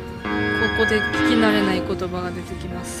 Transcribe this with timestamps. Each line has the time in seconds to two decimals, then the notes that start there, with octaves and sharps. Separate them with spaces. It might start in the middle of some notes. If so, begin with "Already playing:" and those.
0.25 G#2 G#6
1.14 D#2 C4 D#4 E6